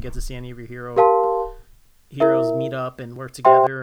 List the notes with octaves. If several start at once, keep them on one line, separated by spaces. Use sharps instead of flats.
G4 A#4 F5 A5 C6
E4 A#4 E5
G4 C5 E5 G5 C6